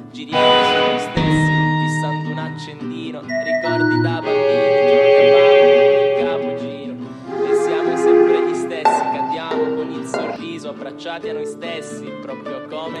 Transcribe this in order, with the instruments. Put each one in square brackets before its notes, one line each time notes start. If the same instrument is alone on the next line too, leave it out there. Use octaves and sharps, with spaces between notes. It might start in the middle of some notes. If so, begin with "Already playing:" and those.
[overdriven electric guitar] G#3 B3 [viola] B4 [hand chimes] D#5 F#5 G5
[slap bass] D#3 [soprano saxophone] A#5
[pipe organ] E5 A#6
A#2 D#4 F#6
[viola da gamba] G4 G#4 C#5
[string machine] F4 G4 G#4
[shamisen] A5
A#4
F5